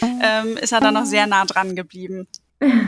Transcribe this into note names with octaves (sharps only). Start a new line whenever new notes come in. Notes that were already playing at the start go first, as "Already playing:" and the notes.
A#3
B3
C#4